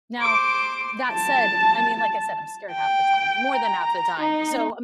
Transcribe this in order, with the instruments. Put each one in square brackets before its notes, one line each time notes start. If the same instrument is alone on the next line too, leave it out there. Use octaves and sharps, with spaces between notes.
[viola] C5 D6
[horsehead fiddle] A5
[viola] G5
A#5
D#4